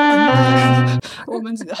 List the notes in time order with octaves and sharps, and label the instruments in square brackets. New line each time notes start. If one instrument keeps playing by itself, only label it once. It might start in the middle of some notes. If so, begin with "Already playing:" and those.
Already playing: [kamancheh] D4
[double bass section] B2 [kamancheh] C4